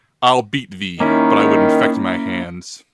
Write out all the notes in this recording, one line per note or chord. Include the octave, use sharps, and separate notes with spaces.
D#3 A#3 C#4 E4